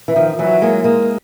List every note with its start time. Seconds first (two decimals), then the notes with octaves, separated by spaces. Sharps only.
0.08 E3
0.16 D#3 F3
0.39 E3 F#3
0.62 G#3 A#3
0.84 G#3 A#3